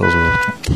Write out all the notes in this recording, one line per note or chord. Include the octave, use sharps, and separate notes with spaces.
B4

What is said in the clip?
Also